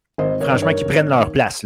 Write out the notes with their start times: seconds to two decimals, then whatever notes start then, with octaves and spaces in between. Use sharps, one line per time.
0.18 G#1 C5 D#5
0.40 A#4 C#5
0.52 G2 D#3
0.62 A#4 C#5
0.85 G#1
1.19 D#3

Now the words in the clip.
franchement, qui prennent leur place.